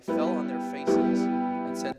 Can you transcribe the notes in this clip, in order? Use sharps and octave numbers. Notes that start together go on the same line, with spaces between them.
G3 B3 E4 G4 B4
G3 B3 E4 G4 B4